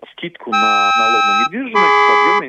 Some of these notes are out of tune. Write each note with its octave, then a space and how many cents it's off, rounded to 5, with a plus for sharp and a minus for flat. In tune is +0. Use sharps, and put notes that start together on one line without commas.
G5 +20 E6 -30
G#4 +0 B5 +30 D6 -25